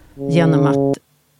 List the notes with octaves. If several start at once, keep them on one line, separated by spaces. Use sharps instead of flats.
C#3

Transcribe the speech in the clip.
genom att